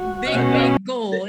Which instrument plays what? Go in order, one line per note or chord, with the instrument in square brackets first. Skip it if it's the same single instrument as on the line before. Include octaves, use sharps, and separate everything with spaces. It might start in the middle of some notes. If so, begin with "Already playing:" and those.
Already playing: [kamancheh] F#4
[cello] B2 [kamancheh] C#4